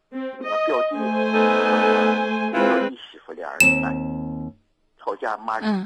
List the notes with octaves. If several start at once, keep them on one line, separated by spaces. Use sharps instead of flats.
C4
D#5
A3 C5 G#5
B3 D#4 A4
E3 G#3 C4 F4 B4
D#2 C4 E7